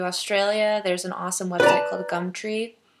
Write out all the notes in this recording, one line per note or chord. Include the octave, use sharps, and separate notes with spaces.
B4 D5 A5 A#5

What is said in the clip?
Australia, there's an awesome website called Gumtree